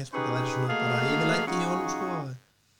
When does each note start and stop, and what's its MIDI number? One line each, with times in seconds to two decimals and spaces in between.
0.14 0.65 61
0.14 0.65 63
0.14 0.65 67
0.14 0.65 68
0.14 0.65 71
0.69 1.47 57
0.69 1.47 58
0.69 1.47 66
0.69 1.47 68
0.69 1.47 75
0.69 1.47 77
1.47 2.21 61
1.47 2.21 63
1.47 2.21 65
1.47 2.21 66
1.47 2.21 68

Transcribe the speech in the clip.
held að þetta væri svona bara yfirlæti í honum sko